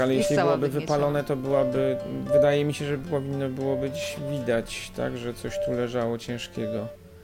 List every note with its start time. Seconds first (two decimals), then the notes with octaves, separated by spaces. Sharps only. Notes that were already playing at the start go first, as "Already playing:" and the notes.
Already playing: B3
0.12 G3
0.39 A3
0.65 F3
0.92 F4
1.19 F4
1.45 D4
1.72 G3
2.00 C4
2.26 D5
2.53 B3
2.79 F4
3.06 C4
3.33 G4
3.61 D3
3.87 D3
4.13 D4
4.41 F3
4.67 A3
4.94 A3
5.21 F4
5.48 G3
5.74 F4
6.01 A2
6.28 F3
6.55 D4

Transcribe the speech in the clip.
ale jeśli wygnieciona. wypalone, to byłaby. Wydaje mi się, że powinno było być widać, tak, że coś tu leżało ciężkiego